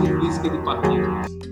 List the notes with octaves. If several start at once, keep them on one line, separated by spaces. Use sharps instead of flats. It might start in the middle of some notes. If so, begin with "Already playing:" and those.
Already playing: D#2 D#3 F#3
D#2 D#3 F#3 G#4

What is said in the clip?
de física de partículas.